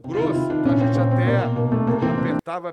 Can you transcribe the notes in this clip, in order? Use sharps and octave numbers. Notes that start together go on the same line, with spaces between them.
C3
F4
D#3 E4
C3 E4
D#3 D4
A#2 C#4
C4
A#2 C4
C4
B2 A#3
B2 A#3
A3
C3 A#3
E3 C4
C3 D4